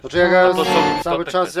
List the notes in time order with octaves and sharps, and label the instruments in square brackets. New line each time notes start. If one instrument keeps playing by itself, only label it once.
[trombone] F#3
[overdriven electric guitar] D3 A#3 [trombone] F#3 [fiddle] C5 A5